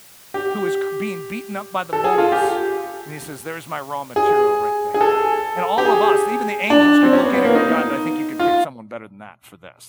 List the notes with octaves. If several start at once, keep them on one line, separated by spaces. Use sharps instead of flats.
G4
A4
G#4
F4
G4
G#4
G#4
A4
G4
G#4
D4
C4
C#4
B3
B3
A#3
D#4
F4